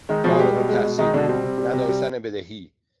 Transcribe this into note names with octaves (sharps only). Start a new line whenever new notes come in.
D#3 G#3 D#4
B2 F3 F4
G#4
G3 G#3 G4
B2
G#3
B2
D#3 G#3 D#4
B2 D3 D4
G3 C4
C3
G3
C3
G3